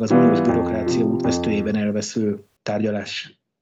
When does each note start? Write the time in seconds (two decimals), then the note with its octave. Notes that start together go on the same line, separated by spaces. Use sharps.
0.10 E3 G3 B3 F4
0.49 F2
0.86 C3 F3
1.24 F2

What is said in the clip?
az uniós bürokrácia útvesztőjében elvesző tárgyalás